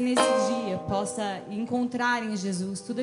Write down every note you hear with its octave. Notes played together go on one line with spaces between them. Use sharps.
D#3 C4 C5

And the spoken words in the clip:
nesse dia possa encontrar em Jesus tudo